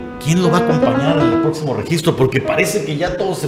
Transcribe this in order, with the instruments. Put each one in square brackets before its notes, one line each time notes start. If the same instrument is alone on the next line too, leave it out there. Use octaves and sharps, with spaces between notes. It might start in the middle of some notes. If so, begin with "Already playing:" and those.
Already playing: [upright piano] B3
A#3
A#3
B3
C4
C#4
D4
E4
E4
D#4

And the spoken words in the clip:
quién lo va a acompañar en el próximo registro, porque parece que ya todos se